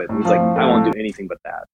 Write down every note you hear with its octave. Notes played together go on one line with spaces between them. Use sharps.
A2
F3
A2
A3
A2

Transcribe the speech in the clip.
it. And he's like, I won't do anything but that.